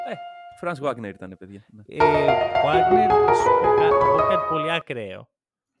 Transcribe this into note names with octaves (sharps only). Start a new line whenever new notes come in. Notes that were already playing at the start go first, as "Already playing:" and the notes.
Already playing: F5
A#4 A#5
D#5
F5
D#5
F5
F#4 F#5
F#4 F#5
G#4 G#5
A#4 A#5
A#5
B4 B5
G#4 G#5
G#4 G#5
C#5 C#6
B5
C#5 C#6
D#5 D#6